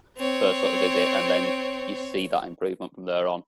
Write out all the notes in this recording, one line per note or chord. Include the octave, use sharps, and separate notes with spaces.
C4 C#5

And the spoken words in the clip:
first sort of visit, and then you see that improvement from there on.